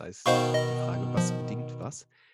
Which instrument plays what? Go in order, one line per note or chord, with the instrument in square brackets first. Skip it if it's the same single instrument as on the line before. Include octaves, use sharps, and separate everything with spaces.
[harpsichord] B2 D#3 [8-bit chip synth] C5 F5 C#6
[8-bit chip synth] D#5
F3